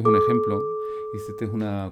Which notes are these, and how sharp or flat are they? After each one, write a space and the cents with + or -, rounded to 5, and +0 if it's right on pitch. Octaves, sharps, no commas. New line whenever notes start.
A4 -35 D6 +0